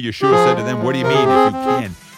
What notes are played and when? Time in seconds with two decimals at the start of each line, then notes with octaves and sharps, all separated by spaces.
0.22 G4
0.31 F3 G#4
0.56 G#3
0.79 F3
1.03 C3 A#4
1.14 G#4
1.24 C4 G4
1.35 G#4
1.52 C4
1.66 G#4